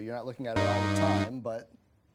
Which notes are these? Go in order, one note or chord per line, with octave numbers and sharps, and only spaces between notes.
G2 D#4